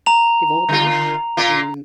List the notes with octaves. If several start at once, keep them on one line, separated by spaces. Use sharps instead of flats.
A#5 F7
D3 F4
A#2 A#3 F4